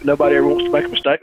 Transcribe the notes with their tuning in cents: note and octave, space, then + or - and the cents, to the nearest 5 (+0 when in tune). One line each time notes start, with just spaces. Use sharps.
F4 +5